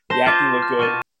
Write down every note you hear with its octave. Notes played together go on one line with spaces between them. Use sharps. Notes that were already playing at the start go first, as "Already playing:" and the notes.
C5 A5 A#6 E7
F4 C6 D6 G6
F6
B2 A5 C#6 F6 D#7